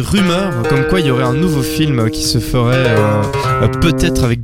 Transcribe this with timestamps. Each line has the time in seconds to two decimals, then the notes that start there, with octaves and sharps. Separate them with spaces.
0.17 F3
0.64 D#3
2.72 F3
2.84 D#3
2.97 C#3
3.33 C#3
3.43 C3